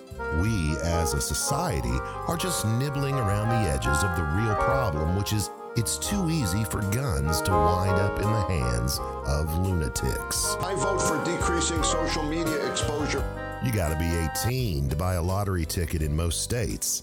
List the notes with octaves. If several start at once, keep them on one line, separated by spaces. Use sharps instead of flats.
A#3 A#4
A#3
D#4
A#3 G#4
A#4
A#3
A#4
C#4
G#4 C5
C4
G4 A#4
G4 G#4 C5
C4 A#4 C#5
G4
G4
C4 C5 D#5
C4
G#5
D#5 G5
F4
C4 F5 G#5
G4
G4
D#5
C#4 A#4 C#5
C#4
G#4 C5
F4
A#3 G#4
A#3 G#4
A#4
D#4
C4 G#4
C4
A#4
D#4
A#3
A#3
D#4 G#4
A#4
G#3 G#4 C5
G#3
A#4 C#5
D#4
C#4 C5 D#5
G4
A#4 C#5
G4
A#3 G#4 C5
C5
A#3 A#4
C#4 G#4
A#3 A#4
A#3 G#4
A#4
F4
G#3 A#4
G#3 G#4
A#4
C4
A#4
C#4
G4
G4
C#5
C4 C5 D#5
A#5
G#5 C6
C4
D#4 D#5
C#5 F5
C4 D#5 G5
C4
F5 G#5
D#4
C4 G5 A#5
C4
D#4
C4
C4